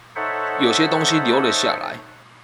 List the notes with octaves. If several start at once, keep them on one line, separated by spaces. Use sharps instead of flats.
D#4 A4 C5 C#5 E5 F#5